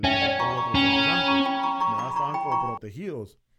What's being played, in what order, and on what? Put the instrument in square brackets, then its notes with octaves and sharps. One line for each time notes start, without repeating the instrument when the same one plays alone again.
[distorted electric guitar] C#4 [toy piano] E5 G5
[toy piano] D5 F#5
A#5 C#6
D6
A#5 C#6
[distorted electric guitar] C#4 [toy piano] G5 B5
[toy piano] F#5 A#5
G5 B5
A#5 C#6
G5 B5
A#5 C#6
A#5 C#6
B5 D6
A#5 C#6
G5 B5
A#5 C#6